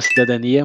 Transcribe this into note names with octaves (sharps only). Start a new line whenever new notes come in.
B6
E7
A6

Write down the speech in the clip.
cidadania,